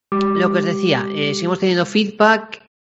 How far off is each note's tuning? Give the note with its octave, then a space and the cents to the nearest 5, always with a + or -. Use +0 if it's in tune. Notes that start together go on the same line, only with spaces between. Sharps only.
G#3 -45 G4 -20 D6 +5